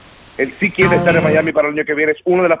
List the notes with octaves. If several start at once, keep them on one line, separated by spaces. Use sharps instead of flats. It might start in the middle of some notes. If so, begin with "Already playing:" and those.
F#1 C#2 F3
G#1 D3